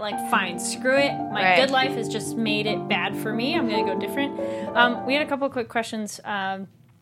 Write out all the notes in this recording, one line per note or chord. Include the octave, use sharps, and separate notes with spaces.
A#3 G5
G3
A#3
A#3
D3 F5
G5
D3 F5
G5
G3 F5
G3
D3 G4
D3
D3
D3
G3 F4
G3
D3
A#3
A2 E4
G3 A4
G4
G3
A2
A2 C#5
G3
D5
E5
G3 D5
G5
A2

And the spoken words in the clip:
Like, fine, screw it. My Right. good life has just made it bad for me. I'm going to go different. Um, we had a couple of quick questions um,